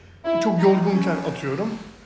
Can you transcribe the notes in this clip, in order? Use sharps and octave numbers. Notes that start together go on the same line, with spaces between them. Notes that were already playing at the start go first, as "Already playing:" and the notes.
E4
D#4
C#4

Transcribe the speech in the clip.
Çok yorgunken atıyorum.